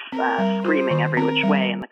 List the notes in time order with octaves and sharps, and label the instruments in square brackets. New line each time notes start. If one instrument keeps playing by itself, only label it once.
[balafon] C4 [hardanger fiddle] A#4
[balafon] G3
[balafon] F4 [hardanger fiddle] C5
[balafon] D#3
[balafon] C4 [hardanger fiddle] A#4
[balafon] G3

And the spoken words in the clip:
uh, screaming every which way in the